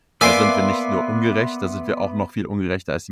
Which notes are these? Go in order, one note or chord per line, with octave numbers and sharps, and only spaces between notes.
A#3 B3 B4 D5 E5 G#5 C6 D6